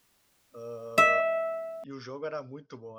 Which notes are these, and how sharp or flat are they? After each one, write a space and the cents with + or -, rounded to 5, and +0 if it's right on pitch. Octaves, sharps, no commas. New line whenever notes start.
E5 -10